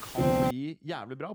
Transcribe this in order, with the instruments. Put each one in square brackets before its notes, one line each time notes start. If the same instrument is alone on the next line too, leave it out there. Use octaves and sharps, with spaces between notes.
[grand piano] D2 C3 F3 B3 D4 [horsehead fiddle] C4